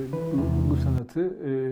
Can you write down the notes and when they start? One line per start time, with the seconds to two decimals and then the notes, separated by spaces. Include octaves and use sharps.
0.13 E3 B4
0.38 E2 C3 E3 G#3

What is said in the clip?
bu, bu sanatı